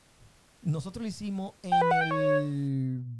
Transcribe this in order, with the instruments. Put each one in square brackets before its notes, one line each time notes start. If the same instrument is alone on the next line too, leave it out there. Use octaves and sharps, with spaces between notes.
[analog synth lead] G5
B4
F#5
G5
C#5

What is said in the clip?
nosotros lo hicimos en el